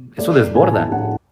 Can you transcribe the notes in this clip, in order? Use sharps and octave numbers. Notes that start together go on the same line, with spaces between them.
A3 D5
A2 G#5
A5
A2 F#5